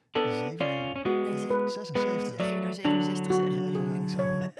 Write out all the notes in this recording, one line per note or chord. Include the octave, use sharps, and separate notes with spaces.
B3 D4 A4
C#4 F4 D5
C#4
G#3 B3 F#4
B4
G#3 B3 B4
F#3 A3 D5
D3 F#3 D4
F#4
G#4
C#5